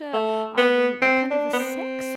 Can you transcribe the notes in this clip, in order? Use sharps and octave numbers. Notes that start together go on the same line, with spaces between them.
A3
B3
C4
D4
B3
C4